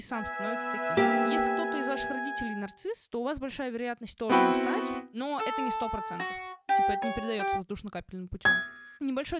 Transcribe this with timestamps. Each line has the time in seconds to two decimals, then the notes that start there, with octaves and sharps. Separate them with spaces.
0.13 B3 B4 E5 G#5
0.97 A#3 G4
4.29 B3 C4 E4 F#4 B4 G5
5.40 A4
6.20 F#4
6.69 G4
7.02 C#5
7.39 G4
8.45 G#6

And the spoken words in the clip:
сам становится таким. Если кто-то из ваших родителей нарцисс, то у вас большая вероятность тоже им стать, но это не сто процентов. Типа это не передается воздушно-капельным путем. Небольшое